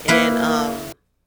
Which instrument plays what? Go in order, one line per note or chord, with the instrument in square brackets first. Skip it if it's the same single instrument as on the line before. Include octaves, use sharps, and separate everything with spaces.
[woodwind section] A#3 [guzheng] E4 B4 F5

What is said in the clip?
and um